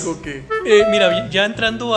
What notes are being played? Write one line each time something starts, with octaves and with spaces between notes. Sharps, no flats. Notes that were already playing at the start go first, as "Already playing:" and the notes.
A4
F#4
G#4
E5